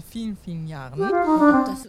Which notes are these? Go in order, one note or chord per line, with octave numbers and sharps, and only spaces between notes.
G4
F4
D#4
D4
C4